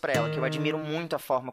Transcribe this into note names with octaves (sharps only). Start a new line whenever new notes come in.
D#3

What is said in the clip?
pra ela, que eu admiro muito a forma